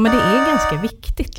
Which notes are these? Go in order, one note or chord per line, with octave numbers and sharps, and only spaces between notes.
D#4 D5 F#5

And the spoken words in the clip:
men det är ganska viktigt